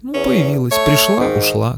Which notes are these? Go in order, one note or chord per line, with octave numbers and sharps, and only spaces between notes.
E2 C#4
A3 C#5
G#2 D#3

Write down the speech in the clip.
Ну, появилась. Пришла, ушла.